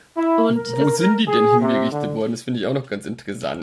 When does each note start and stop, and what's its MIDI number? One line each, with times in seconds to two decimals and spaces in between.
0.17 0.47 64
0.56 0.96 70
0.98 1.16 70
1.27 1.57 68
1.61 1.90 48
1.92 2.16 50